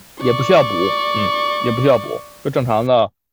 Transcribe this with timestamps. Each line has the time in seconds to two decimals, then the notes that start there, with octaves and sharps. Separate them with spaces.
0.22 D5 C#6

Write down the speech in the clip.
也不需要补，嗯，也不需要补，就正常的